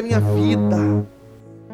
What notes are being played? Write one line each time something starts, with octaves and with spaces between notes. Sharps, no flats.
G#2